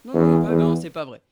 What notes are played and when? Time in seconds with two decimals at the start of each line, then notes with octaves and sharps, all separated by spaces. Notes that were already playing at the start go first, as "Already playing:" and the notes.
0.13 E2
0.48 E2